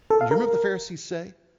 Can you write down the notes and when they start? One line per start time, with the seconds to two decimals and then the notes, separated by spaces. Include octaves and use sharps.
0.10 A4
0.21 F5
0.31 A#4